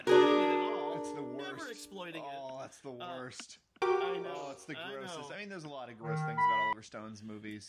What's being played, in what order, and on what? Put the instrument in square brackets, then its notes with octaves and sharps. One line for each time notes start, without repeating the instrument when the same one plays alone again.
[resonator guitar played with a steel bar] D4 G#4 A#4 [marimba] F#4
[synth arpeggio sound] F#4 G4 A#4 D6
[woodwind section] D#3
B5